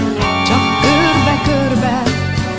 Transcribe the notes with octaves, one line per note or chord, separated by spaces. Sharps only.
G5 A5 A#5 C#6 D6 F6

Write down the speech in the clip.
Csak körbe-körbe